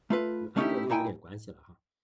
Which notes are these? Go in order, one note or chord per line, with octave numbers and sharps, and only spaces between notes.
A3 F4 B4
A3 C#4 D#4 E4 G4
A#2 D#4 E4 G5 G#5